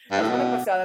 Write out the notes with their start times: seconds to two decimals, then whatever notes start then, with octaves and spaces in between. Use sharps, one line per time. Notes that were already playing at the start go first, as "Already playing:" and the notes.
0.12 G2
0.21 A2
0.29 B2